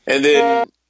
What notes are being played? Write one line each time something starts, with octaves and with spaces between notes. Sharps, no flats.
A#3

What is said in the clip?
And then